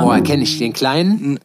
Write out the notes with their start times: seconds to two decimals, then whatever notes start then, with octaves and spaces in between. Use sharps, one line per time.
0.05 F#2
0.10 G#2
0.15 F#2
0.20 E3
0.25 D#3